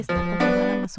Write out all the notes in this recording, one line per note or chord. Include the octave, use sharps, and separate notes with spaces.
F3
B3 D4